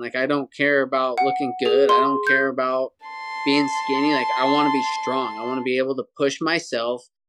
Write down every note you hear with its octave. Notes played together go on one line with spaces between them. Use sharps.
F#5
G#4
C6
G6
A5 C6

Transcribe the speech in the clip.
Like I don't care about looking good. I don't care about being skinny. Like I want to be strong. I want to be able to push myself